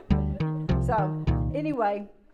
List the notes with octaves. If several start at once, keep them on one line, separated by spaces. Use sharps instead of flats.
D2 D3 G3
D#3
C2 C3 F3
D#3
C2 A#2 D#3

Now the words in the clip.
so anyway